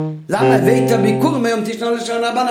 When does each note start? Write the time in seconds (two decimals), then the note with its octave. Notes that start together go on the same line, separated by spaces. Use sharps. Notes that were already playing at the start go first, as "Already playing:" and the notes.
Already playing: D#3
0.39 C3
0.57 C3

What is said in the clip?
למה הבאת ביקורים היום תשנה לשנה הבאה?